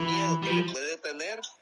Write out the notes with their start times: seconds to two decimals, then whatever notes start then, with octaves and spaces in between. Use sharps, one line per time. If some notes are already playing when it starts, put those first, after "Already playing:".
Already playing: E3
0.43 G3
0.50 F3